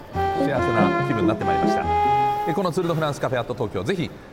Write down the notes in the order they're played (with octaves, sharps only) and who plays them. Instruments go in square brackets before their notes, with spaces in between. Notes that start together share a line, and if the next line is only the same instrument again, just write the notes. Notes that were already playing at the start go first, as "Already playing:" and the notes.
[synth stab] F2 [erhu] G4
[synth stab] E3 G3 C#4
[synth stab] F2 [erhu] F4
[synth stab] E3 G3 C#4
C#3
F3 G#3 E4
[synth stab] C#3 [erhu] G4
[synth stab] F3 G#3 E4
[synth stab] E2 [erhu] G#4
[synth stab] C3